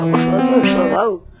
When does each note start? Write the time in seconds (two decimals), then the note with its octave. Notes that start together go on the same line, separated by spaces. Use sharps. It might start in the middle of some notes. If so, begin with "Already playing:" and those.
Already playing: E3
0.14 B3
0.39 C4
0.63 G3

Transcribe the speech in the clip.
स्वतः स्वभाव